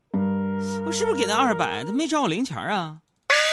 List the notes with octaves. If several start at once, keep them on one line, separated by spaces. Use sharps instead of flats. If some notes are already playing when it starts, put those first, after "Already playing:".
G2 A#4